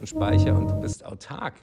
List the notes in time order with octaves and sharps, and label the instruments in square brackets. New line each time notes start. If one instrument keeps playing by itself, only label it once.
[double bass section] F#1 G2 [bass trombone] D#4